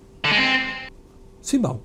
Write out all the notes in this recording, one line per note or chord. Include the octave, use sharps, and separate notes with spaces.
D3
G#3
C4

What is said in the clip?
Svima,